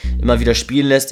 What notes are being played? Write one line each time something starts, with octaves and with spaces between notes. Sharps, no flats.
B1